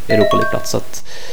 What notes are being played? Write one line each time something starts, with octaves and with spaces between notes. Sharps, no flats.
E5
D#5
C#6
G6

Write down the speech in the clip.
Europa League plats. Så att,